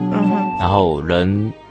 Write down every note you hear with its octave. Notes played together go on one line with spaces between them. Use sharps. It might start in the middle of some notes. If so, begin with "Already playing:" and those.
Already playing: B2 F#3 B3 D4
A5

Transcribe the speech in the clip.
嗯哼。然后人